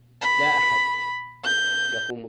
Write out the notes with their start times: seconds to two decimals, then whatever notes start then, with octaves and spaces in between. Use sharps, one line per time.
0.21 B5
1.44 G6